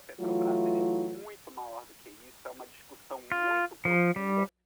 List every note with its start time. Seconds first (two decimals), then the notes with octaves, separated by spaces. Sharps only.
0.21 E3 F#3 A3 E4 F4
3.32 F4
3.85 F3
4.16 G3